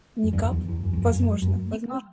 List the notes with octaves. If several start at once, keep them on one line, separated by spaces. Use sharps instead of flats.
F#2
E2 G2
F#2
E2
E2
F#2
E2
F#2
F#2
F#2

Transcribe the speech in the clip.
Никап. Возможно. Никап, возможно.